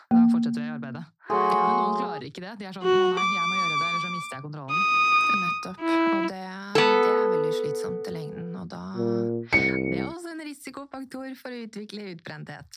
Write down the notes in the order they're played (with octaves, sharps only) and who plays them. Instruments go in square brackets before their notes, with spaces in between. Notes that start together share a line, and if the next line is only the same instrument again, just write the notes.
[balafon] A#3
[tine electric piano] F#3 A3 [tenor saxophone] F#4 [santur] G#4 [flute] C6
[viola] F#4
D6
[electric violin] D#6
E4
[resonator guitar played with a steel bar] B3 A4
[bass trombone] A#2
[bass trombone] C2 [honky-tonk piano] C#7